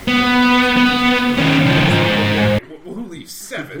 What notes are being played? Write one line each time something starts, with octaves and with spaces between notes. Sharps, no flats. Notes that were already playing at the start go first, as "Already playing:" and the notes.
B3
B3
D#3 C#4
D#3 F3
G#2